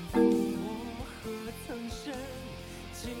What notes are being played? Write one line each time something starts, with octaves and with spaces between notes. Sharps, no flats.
G#3 B3 E4 A#4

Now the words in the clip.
覆没何曾生？精